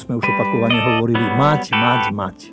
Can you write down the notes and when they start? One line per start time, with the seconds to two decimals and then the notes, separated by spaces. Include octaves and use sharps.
0.23 G3 B4
0.70 A4 D5 D#5
1.15 F#3 G3 B3
1.73 F#4 G4 A4 B4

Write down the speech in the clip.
sme už opakovane hovorili, mať, mať, mať.